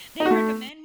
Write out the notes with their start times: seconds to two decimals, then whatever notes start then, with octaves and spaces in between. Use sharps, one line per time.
0.20 D#4
0.25 F#4
0.31 A3